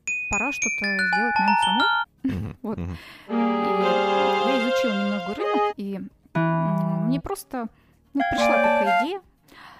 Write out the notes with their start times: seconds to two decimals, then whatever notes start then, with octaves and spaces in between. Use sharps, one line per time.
0.07 D#7
0.33 D#7
0.62 D7
0.84 A6
0.99 F#6
1.13 G#5
1.36 A5
1.48 A#5
1.63 G7
1.80 F6
3.30 G3 A#3 G4 G#4
3.80 C5 F5
5.40 G#4 D#5
6.35 E3
8.20 F5 G5 G#6
8.38 A#3 D5 G#5
8.50 C#5 G6
8.64 A5
8.86 F5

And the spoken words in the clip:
пора что-то сделать, наверное, самой. Угу. вот. Угу. И я изучила немного рынок, и м, мне просто ну, пришла такая идея.